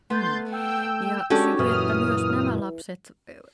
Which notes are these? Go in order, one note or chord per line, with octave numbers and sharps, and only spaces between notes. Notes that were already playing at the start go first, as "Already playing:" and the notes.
A3 B3 C6 G6 A6
G5 E6 G6
G#3 C#4 D4 F#4 G4 A4
F#2 A#2 E3 D#6 F6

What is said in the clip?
Mm. Ja syy, että myös nämä lapset eh,